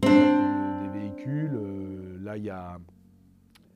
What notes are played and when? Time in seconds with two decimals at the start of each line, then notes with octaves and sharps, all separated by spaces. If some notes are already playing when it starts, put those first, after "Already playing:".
0.03 C4 D4